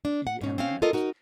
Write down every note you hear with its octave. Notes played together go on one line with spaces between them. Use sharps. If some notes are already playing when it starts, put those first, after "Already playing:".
D4
F#5
G#2 C#4
C4 C#4 F5
F4 A4 A#4 D#5
D#4 F#4 A#4